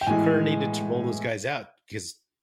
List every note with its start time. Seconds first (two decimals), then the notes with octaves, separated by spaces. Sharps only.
0.01 G5
0.07 A2 E3 G#3 G#5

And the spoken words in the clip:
Kerr needed to roll those guys out because